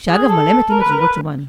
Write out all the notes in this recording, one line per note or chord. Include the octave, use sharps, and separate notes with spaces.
G#4
A4
A#4
B4
A#4
B4